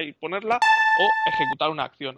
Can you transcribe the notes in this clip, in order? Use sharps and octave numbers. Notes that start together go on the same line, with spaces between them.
A5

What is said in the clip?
y ponerla o ejecutar una acción.